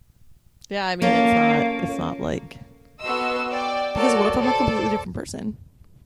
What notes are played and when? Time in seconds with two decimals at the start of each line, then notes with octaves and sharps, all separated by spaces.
1.02 A#3 C#4 F4 A4
3.01 B3 F#4 A4 D#5 C6 E6
3.52 D5 G5
3.95 F#4 A4 A#4 C#5 D5
4.40 A4 C5 D5